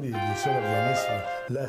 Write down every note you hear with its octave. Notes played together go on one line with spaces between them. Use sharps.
F4 G5
G4
G#4
C5 F5
D5
D#5
D#5
D5
C5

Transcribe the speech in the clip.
les, seuls organismes, la